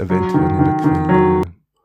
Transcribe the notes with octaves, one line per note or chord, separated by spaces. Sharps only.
F#3
D#3
D#3
D#3
F#3